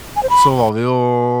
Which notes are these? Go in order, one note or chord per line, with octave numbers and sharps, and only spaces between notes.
G#5
C5
B5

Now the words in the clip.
så var vi jo